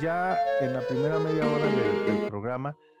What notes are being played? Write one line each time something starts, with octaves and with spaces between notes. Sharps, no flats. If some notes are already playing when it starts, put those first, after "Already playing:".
Already playing: A3
F5
C#5
C5
B4
A#4
G#4
A4
A#3 G4
G#3
G#3
G#3 F4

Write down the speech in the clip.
Ya en la primera media hora del, del programa